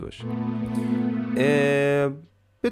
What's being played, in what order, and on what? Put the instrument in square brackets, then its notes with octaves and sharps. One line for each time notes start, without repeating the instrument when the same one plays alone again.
[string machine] A#2 A3 B3